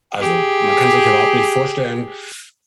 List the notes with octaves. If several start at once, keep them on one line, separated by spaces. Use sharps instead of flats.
G4 G#4